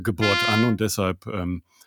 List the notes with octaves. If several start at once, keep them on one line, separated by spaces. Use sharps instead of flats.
F4